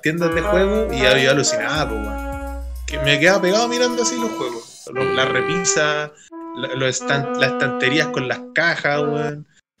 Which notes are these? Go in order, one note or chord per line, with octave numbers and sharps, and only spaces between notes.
E3
G#3
G3
A#3
G#3
A#3
D#4
C#4
D#4
E4
G4
E4
B3
A#3
B3
B3
A#3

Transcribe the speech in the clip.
tiendas de juego y yo, alucinaba, pues, weón. Que me quedaba pegado mirando así los juegos, Sí. las repisas, la- los estan- las estanterías con las cajas, weón.